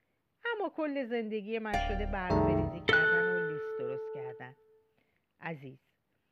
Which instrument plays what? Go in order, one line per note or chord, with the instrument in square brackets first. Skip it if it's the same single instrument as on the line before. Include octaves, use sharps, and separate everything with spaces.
[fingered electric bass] D1 [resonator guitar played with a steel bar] D5 F5 G5
[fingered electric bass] C2 F#2 [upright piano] D#3 G3 A3 [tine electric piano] G#4 E5 A#5
[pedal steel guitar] A4 F#6